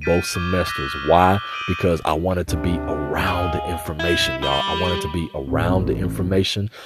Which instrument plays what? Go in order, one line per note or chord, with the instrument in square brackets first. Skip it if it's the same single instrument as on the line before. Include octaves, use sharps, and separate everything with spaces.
[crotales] F6 G6 A6 B6 D7 D#7
C#6 D6 G6 G#6 G7
E6 F#6 A#6 B6 D#7 G7
F6 F#6
F#6 G7
D#6 G6 D7 D#7 F#7
[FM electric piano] D2 [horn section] C3 D4
[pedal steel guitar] G#4 D#5 F5
[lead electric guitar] E4
G3
[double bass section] A1 [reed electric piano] C4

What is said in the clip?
both semesters. Why? Because I wanted to be around the information, y'all. I wanted to be around the information.